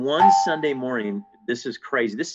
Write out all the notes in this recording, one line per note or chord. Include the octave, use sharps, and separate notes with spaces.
G5 A5